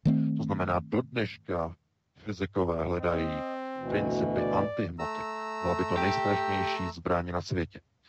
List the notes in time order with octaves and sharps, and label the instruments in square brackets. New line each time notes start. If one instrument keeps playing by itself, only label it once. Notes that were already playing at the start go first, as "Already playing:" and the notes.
[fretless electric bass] D#3 A3 C4
[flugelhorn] C4 [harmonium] D#5
[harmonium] D2 B2 E3
[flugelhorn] D5
[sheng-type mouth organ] A3 A#5 E6
[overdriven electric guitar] G4